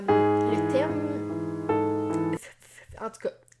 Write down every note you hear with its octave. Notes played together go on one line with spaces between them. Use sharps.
G#2 G#4
E3
G#2
E3
G#2 A4
E3